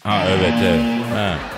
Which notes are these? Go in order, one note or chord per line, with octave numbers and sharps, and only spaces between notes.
E2
D3
A#2
E2
A#2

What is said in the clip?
Ha evet evet. Ha.